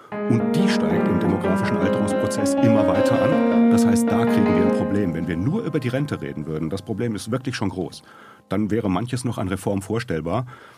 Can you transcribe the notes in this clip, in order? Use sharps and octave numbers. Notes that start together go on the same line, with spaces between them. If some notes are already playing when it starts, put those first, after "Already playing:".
G#3
A#3
G3
G#3
F3
G3
F3
G3
G#3
C4
C4
C#4
C#4
D#4
C4
C4
A#3
A#3
A#3
G#3
G#3
C4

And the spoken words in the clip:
Und die steigt im demografischen Alterungsprozess immer weiter an. Das heißt, da kriegen wir ein Problem. Wenn wir nur über die Rente reden würden, das Problem ist wirklich schon groß dann wäre manches noch an Reform vorstellbar,